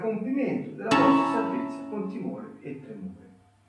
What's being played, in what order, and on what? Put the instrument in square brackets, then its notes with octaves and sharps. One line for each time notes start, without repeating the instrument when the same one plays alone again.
[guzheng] C#4 E4 A5 A#5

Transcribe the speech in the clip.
compimento della vostra salvezza con timore e tremore.